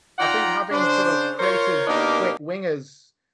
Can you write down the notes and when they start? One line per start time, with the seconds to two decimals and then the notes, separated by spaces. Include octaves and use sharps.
0.19 D#4 F4 D5 F#5 G5 A#5
0.71 C#3 D4 C5
1.39 F4 A#4 C5 C#5
1.87 B2 A#3 D4 D#4 G4 A#4